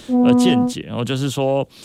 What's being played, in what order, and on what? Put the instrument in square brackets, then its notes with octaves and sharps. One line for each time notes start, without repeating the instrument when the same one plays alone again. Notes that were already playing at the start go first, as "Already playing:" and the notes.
[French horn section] B3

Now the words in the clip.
呃见解，然后就是说，